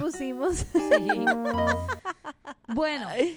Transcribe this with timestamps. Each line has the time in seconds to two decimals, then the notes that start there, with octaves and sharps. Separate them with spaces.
0.13 F#4
0.78 D#4 G4 D5 G#5
1.14 A#3
1.54 F2 D#5 B5